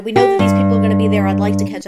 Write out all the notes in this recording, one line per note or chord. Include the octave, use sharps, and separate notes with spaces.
G4
G2